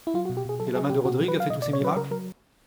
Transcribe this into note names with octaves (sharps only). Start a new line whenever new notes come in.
E4
F#3 F4
F#4
B2
G4
B2 G#4
F#3 A4
F#3 G#4
B2 G4
B2 F#4
F#3
B4
F#3 F5
B2 D#5
D5
B2
C#5
F#3 B4
C#3 A#4
F#3 A#4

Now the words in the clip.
Et la main de Rodrigue a fait tous ces miracles